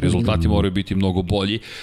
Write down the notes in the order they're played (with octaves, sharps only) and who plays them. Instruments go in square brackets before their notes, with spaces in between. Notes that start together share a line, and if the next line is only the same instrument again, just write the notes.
[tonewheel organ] C#3
G#2
A#2
G2
E2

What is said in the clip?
Rezultati moraju biti mnogo bolji